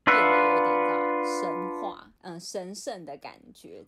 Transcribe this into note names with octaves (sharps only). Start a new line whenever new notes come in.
D4 F4 B4 E5 F#5